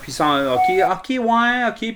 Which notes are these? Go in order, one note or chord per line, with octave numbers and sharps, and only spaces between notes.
F#5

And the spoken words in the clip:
Puis, ils sont, OK, OK, ouais, OK.